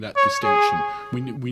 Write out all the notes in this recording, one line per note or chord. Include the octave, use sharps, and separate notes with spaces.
C#5
G#4